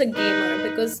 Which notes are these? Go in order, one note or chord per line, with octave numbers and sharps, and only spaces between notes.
D#4 B4